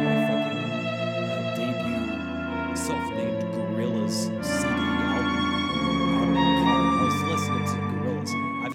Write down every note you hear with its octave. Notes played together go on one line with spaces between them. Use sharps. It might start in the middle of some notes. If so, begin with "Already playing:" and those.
Already playing: D3 A3 D4 E5
A#2 F3 A#3
E2 E3 G3 C#4 F4
A#4
A#4
A2 F3 A3 E4 C#5
C#5
E2 C#3 G3 D4 F4 D5
C#6
C#6
D2 C#3 F3 A#3
A#5
D6
G2 D3 G3 A#3
C#3 E3 A#3 C#6